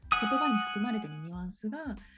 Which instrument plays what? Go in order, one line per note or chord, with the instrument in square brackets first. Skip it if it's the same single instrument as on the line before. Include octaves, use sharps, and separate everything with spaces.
[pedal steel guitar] F#5 G#5 D#6